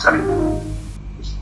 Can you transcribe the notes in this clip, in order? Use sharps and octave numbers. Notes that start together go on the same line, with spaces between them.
G#2 D#3
G4
F4
D#4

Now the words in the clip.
さ